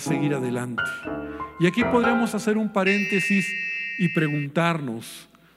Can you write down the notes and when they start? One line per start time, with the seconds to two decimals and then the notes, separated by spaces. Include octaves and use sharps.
0.06 C#3 E3 G3
0.78 F6 F#6 F7
1.03 D2 D#4 E7
1.40 C6
1.79 C2 F2 A#4 B6 D7
2.03 G#4 C5 G5 E6 F6 G6
2.86 A#6 C7 D7 E7 F7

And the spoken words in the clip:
seguir adelante. Y aquí podríamos hacer un paréntesis y preguntarnos,